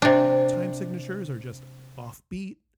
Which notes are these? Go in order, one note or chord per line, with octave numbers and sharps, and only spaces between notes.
C3 D4